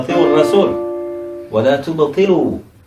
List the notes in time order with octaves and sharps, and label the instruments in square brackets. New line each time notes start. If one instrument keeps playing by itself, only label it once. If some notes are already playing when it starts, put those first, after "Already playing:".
[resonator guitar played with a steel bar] D4 F4